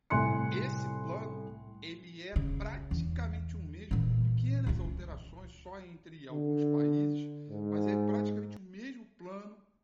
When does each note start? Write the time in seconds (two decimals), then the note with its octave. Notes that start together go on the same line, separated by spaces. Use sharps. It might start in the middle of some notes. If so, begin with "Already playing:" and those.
0.10 C2 A2 G#5 C6 F#6 C#7
2.36 C#3
2.91 E2
3.91 A#2 E3
4.67 C#2 F4
6.30 D3
7.50 G#2